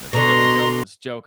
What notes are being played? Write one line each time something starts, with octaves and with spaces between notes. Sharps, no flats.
B2 D3 A#5 C6